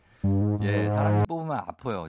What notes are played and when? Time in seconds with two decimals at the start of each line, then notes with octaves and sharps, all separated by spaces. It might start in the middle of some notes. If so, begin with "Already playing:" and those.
0.24 G2
0.41 G#2
0.59 G#2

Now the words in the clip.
예, 사랑니 뽑으면 아파요.